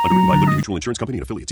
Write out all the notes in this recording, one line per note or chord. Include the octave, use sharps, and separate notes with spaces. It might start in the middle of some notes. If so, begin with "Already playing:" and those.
Already playing: A#5
F#3
D3
D#5